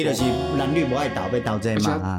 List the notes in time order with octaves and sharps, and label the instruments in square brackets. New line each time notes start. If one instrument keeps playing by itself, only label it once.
[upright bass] D#2 [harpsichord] E3 F4 F#4 [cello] C#4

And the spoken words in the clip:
一个是蓝绿不爱倒，被倒这嘛。